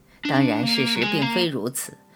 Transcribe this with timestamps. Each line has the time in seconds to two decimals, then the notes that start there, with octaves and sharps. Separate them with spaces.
0.25 D4
0.63 A#3
0.96 F#3
1.02 G#3
1.22 A#3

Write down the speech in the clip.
当然事实并非如此，